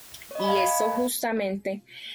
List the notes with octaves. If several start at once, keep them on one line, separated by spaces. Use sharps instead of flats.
C#5 D#5 F5 G#5 B5